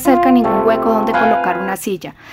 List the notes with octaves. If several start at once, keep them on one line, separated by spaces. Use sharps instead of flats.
F4
C3 A3
B4 F5 G#5